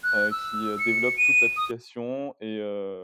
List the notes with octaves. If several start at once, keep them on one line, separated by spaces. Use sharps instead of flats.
F#6
E6
C#7
D#7
D#6